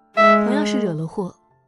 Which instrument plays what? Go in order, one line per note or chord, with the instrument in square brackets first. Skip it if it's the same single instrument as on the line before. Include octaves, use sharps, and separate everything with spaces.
[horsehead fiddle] G#3 [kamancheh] E5